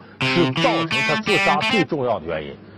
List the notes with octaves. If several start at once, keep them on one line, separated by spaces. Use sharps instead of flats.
C3
E3
A3
G3
A3
C4